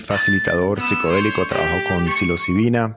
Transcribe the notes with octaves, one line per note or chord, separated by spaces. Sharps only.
A6
B3 E6
C5 C#5
G4
C#6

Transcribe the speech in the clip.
facilitador psicodélico. Trabajo con psilocibina